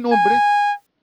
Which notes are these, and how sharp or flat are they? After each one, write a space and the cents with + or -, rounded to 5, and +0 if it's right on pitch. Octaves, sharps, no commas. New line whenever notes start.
G#5 -15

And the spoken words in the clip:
nombre,